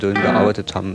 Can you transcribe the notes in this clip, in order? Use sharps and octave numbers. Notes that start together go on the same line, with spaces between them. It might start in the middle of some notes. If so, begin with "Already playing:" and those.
F#3 A3 B3 G4